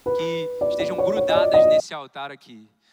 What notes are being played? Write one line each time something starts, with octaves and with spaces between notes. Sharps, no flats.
B4
D5
D5
C#5
C#5
D#5
D5
D#5